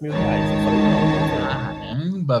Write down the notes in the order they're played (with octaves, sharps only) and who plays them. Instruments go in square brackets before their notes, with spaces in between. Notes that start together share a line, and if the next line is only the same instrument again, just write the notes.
[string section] G#1 C#2 D#3 C#5 A5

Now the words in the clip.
mil reais. Eu falei, não, não vendo. Caramba,